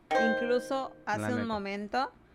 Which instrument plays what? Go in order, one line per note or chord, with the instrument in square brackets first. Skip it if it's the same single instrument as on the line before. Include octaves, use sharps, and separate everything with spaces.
[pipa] D#3 C5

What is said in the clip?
Incluso hace un momento